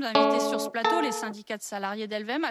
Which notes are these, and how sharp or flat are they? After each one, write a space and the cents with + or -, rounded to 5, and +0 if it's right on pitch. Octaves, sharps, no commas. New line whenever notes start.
A3 -25 C#4 +35 C#5 +0
A#3 +0 A4 -30 A5 +35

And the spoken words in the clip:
d'inviter sur ce plateau les syndicats de salariés d'LVMH.